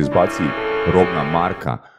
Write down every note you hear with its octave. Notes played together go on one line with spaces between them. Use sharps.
D4
F#2 C#3 E3 G3 C#4 E4
A4
G4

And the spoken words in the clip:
izbaci robna marka,